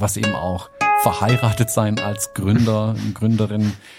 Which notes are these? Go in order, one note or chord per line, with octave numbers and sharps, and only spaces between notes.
C#5
G#4
E5
C#5